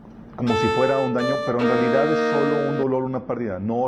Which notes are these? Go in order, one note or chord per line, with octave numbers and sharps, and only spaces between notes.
A4
D5
A#3 D#4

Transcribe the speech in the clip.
como si fuera un daño, pero en realidad es solo un dolor, una pérdida, no